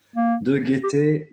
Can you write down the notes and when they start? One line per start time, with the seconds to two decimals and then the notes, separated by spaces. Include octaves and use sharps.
0.16 A#3
0.84 G4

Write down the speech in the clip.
de gaieté.